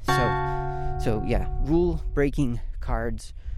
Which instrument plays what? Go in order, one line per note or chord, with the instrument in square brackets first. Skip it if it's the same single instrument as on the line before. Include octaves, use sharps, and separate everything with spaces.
[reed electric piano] C#3 G6 [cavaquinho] F#4 F5 A5